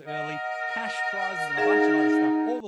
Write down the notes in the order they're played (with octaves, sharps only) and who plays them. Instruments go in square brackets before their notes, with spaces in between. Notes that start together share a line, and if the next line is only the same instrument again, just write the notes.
[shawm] A#4 [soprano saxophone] D#5 [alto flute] F#5
[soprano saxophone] D#4 [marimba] G#4 E5 F5